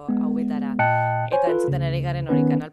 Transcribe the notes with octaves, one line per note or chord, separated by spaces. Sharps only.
G#3 B3
A#2 D#5 G5 A5 F#6 C#7
C5 C#5 G#5
F4 A4 B4
D2 C#3
D#3 B3 C#4 B4